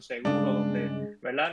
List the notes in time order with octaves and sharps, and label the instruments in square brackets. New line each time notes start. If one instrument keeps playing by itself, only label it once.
[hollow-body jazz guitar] G2 C#3 [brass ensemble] G#3 [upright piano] D4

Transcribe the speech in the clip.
seguro donde, ¿verdad?